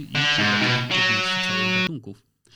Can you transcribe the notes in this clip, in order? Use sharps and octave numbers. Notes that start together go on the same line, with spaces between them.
D3
G#2
B2
F#3